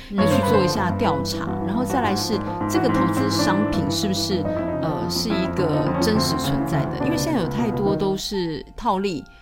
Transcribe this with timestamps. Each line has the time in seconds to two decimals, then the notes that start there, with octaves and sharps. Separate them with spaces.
0.18 G2 C#5
0.31 G2 C5
0.43 D3 B4
0.54 C5
0.61 F3
0.75 G2
0.89 G2
1.04 E3 B4
1.19 G2
1.32 E3
1.47 G2 F#4
1.60 E3
1.74 G2
1.90 F3 F#4
2.04 G#2
2.18 F3
2.32 G#2
2.47 F3
2.61 G#2
2.75 E3 F#4
2.89 G#2
2.95 C4
3.03 E3
3.17 G#2 C4
3.31 E3
3.39 D4
3.45 G#2
3.60 E3
3.73 G2
3.88 E3
4.03 G2
4.16 E3
4.31 G2
4.45 F2 D#4
4.57 F2 E4
4.68 D#4
4.73 C#3
4.88 F3
5.01 F2
5.16 F2
5.30 F2 E4
5.45 F2
5.58 D3
5.72 F3 D#4
5.87 F2
5.94 C#4
6.01 F2
6.15 D2 C4
6.30 D2
6.44 C#3
6.59 E3
6.72 D2
6.86 D2
7.00 B2 D4
7.14 C#2
7.29 B2
7.43 C#2
7.58 B2
7.72 C#2
7.85 D#3 D#4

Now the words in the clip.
要去做一下调查，然后再来是这个投资商品是不是呃是一个真实存在的？因为现在有太多都是套利，